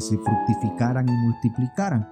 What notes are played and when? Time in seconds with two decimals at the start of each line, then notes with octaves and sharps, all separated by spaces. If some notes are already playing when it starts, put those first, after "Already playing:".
Already playing: A2
0.26 G2 G#5
0.60 F2